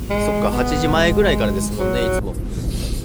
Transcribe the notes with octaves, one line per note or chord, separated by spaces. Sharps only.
G#3
B3
G#3
F#3